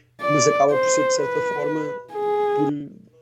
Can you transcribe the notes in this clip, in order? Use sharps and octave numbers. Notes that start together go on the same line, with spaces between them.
D5
C5
B4
G#4